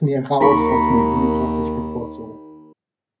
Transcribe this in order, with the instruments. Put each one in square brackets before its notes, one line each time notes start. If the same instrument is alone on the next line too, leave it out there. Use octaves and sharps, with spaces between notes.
[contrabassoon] D#2 [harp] A#4 B5 C#6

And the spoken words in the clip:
mir raus, was mir dient, was ich bevorzuge?